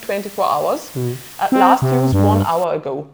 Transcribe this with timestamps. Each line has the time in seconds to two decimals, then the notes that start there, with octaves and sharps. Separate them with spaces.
1.52 C4
1.82 C3
2.13 G2